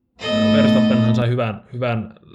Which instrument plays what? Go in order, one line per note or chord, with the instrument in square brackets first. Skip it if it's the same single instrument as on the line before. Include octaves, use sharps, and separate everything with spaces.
[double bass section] G#2 A3 B3 [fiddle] A4 D#5